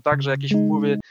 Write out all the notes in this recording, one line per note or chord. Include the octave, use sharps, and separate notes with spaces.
C#3
G#3 D#4